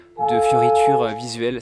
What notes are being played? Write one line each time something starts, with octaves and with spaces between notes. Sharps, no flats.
A4 F5 G#5